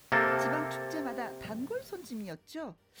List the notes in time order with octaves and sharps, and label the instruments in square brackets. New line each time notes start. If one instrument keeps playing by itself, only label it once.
[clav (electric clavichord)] C3 A#3 C4 A4